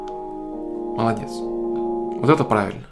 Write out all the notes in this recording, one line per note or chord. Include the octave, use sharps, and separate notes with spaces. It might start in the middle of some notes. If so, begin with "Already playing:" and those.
Already playing: G#3 D#4 F#4
D#3
D#4
A#2
G#3
A#2
F3
A#2
G#3
F#3
G#4
F#3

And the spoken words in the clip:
Молодец. Вот это правильно.